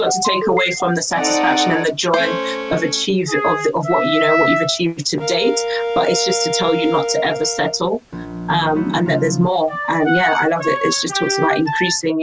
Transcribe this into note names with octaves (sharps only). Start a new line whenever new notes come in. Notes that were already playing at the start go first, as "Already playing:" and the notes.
F#5
C6
A4
C7
F#5
C4 D#4 A4 D5 F#5 A#5
A3 C#4 C5
G#4
E5
A#4 F5
A#1
D#3 D#6
F3 F#3 A3 D#4 E4 F#4
C#3 F3 F4
D5
F#5
C#5
G4
A5